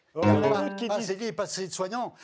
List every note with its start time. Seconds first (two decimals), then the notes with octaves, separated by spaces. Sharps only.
0.22 G#2
0.33 D3
0.44 C#3
0.54 G3